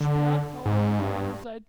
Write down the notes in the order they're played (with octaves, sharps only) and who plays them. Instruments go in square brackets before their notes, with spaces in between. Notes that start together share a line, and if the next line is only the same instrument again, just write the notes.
[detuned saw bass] D3
G#2
G2